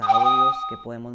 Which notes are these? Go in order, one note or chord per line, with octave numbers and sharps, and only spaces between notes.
D#6
G5
D#6
G5
D#6